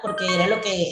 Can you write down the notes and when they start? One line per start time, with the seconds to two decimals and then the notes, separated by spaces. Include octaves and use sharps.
0.07 D#5
0.18 G6
0.28 C#6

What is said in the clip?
porque era lo que